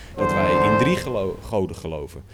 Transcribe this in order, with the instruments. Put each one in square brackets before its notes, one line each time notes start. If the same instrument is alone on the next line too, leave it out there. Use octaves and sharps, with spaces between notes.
[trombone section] E2 D3 C5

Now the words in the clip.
dat wij in drie goden geloven.